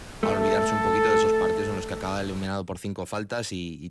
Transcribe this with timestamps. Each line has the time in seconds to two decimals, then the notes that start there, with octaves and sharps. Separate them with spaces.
0.23 A3 A4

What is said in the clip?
olvidarse un poquito de esos partidos en los que acaba eliminado por cinco faltas y